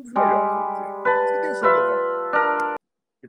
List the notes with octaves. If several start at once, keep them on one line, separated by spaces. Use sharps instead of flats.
G3 G#3
B4 A5
F4 B4 E5
D4 A#4